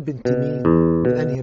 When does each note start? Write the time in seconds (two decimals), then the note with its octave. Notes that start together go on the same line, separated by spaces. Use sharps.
0.25 B2
0.65 E2
1.05 B2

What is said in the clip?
بنت مين؟ من أنهي